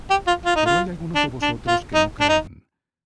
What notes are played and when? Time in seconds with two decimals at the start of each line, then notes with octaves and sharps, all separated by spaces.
0.10 G4
0.27 F4
0.45 F4
0.56 D#4
0.66 F4
1.15 D4
1.42 D4
1.68 F4
1.94 D#4
2.20 D4
2.29 D#4